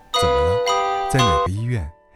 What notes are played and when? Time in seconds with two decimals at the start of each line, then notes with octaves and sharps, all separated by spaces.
0.14 B4 F5 B5 D#6
0.66 G4 F5 B5 D#6
1.19 G4 B4 F5 C6 D#6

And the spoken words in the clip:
怎么了，在哪个医院，